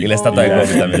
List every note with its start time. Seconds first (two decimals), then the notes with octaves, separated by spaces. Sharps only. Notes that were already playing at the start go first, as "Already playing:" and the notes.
0.08 G#3
0.37 G3
0.66 F3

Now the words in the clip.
Y la estatua de ya, Kobe también.